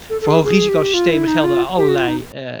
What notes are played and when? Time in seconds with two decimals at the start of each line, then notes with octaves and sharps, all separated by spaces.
0.10 A4
0.21 A4
0.27 G#4
0.44 G#4
0.69 G4
0.94 F4
1.11 E4
1.28 D#4
1.44 F4
1.78 G4
1.88 F#4
1.96 F4
2.08 D#4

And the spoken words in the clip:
Voor hoogrisicosystemen gelden allerlei